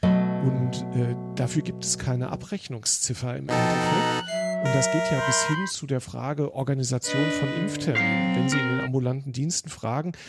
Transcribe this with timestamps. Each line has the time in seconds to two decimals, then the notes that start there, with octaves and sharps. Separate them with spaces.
0.03 B2 F#3 A3 D#5
3.49 B2 F3 D#4 A4 D#5 G5 A5
3.83 A#5 F#6
4.28 F#3 E5 C7
4.65 A#4
5.17 B5 C6 G6
7.06 D4 B4 D#5
7.52 D3
7.97 F#3 C4 F5
8.52 A#4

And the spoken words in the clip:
Und äh, dafür gibt es keine Abrechnungsziffer im Endeffekt. Und das geht ja bis hin zu der Frage Organisation von Impfterminen. Wenn Sie in den ambulanten Diensten fragen,